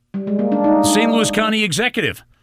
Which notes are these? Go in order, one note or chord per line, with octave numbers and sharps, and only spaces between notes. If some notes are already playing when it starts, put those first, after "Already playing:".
G3
G#3
A#3
D4
D#4